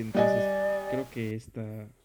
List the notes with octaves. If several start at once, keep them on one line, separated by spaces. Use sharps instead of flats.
G3 D5 D#5 G#5